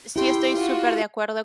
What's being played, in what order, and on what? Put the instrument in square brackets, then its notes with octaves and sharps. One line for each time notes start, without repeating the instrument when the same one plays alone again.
[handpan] E4 G4 [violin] G5 C6
[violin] F4 F#4